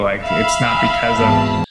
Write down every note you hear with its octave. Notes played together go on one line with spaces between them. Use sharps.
E5 F5 B5
G#1 E2 A5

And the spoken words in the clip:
Like it's not because of